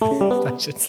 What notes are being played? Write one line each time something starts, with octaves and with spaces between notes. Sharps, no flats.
A3
C#3
G3
B3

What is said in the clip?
das ist jetzt